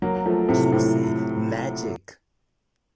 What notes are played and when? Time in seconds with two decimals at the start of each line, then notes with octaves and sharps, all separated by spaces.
0.02 F#3 A#3
0.26 F3 A3
0.49 A2 C3
0.72 A2 C3